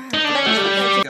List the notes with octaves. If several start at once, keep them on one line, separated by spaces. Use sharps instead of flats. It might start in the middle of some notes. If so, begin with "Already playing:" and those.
D#4
D4
C#4
A3
G3